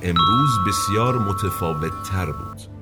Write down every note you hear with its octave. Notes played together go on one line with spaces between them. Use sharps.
C#6 E6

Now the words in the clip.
امروز بسیار متفاوت تر بود.